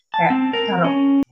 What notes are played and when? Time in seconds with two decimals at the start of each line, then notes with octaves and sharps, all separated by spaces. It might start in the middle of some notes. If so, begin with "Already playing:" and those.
0.14 A5
0.30 C4
0.53 A#4
0.84 C#4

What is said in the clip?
kayak taruh